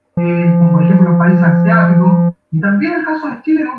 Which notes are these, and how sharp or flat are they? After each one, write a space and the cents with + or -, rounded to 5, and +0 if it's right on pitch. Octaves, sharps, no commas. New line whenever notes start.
F3 -25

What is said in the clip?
eh, como por ejemplo los países asiáticos, y también el caso de Chile en los